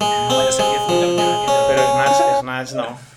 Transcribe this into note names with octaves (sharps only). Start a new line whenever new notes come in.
G#3
C4
G#3
F3
G#3
C#4
C#4
C#4